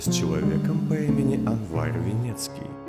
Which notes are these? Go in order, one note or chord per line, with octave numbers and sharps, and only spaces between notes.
B2 F3
D3 G3 G#3
B1 A3 C4 D4
A#2